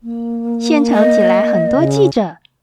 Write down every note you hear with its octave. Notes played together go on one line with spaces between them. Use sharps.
A#3
D#5
C#3